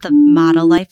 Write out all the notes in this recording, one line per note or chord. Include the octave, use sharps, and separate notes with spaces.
D4
E4
E4